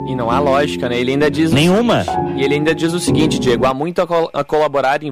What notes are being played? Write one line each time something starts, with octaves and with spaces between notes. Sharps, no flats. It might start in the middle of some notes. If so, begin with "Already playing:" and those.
Already playing: C#2 C#3 F#3 A5
F2 F3
F#2 F3
F#5
F#2 D3 F3 G#5
C#2 B2 F#3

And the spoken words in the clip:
E não há lógica, né? Ele ainda diz Nenhuma. seguinte- e ele ainda diz o seguinte, Diego, há muito a, col- a colaborar em